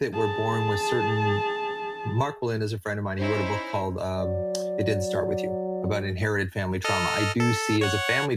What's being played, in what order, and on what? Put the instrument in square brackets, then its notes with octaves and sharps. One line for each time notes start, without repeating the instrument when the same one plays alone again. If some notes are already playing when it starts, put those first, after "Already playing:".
[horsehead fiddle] G#4 A5
[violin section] C#4 D#4 E4 C5
[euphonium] F#3 [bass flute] D5
[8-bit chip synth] A4 D#5 F6
A4
C#5 F#5